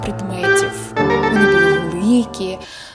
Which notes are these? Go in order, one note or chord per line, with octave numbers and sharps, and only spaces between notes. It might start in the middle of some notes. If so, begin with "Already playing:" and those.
Already playing: A#1 A2
G4
D#2 D3 G3 D4 A4
A#4
A4
G4